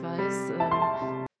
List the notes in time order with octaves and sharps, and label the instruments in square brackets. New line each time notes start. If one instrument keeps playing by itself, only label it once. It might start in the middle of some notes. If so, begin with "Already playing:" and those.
Already playing: [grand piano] C3 C4
G3
E4 A5
C6
A5
C3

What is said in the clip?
weiß. Ähm,